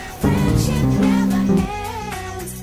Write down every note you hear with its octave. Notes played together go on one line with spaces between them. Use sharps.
D2 G2 C#3
A#1 D#2 D#3
D2
C2 C3
G3 A#3 C4
F3 G3